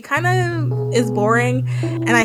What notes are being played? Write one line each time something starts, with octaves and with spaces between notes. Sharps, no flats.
B2
B2
G#4
B3
B2
B2
E4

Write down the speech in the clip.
kind of is boring, and I